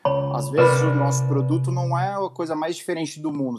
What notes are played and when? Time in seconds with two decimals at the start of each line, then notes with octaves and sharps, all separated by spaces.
0.05 C#2 C#5 B5
0.58 C3 A#4 B4 D5 B5